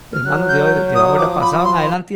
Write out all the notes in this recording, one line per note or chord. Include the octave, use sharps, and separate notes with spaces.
F6
F#3 F#6
G6
D#6
F3 D6
B5
C6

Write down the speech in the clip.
hermanos de, de ahora pasaban adelante